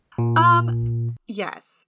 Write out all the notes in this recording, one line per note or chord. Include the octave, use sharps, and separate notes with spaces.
A#2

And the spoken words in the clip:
Um, yes.